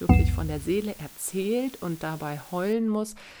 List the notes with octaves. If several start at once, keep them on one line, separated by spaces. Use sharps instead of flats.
A#1 E2 G#2 B3 C7 E7